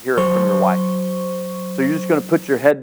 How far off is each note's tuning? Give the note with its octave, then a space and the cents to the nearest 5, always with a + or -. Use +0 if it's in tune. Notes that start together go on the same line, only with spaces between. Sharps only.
F#3 +0 C5 +0 C#6 +0